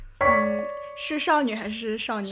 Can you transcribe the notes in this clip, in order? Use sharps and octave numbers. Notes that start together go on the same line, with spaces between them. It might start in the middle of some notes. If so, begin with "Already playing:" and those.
C#5 D5 C#6 B6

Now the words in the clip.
嗯，是少女还是少年？